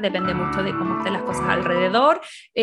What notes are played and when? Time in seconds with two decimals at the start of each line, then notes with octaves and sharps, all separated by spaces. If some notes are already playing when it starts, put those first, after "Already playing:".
0.09 D4
0.19 E6
0.24 D2 F#6
0.39 D4 D6
0.54 D4 F#6
0.69 A2 E6
0.85 A3 D6
1.00 A3 B5
1.15 B3
1.27 D2 B5
1.37 D6
1.45 B3 E6
1.60 B3 D6
1.76 B5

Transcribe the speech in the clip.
depende mucho de cómo estén las cosas alrededor.